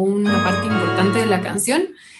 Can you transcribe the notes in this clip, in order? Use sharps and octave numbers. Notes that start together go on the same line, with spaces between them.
D2 G2 G#3 A#3 D#6 G#6
A2 F#4 F6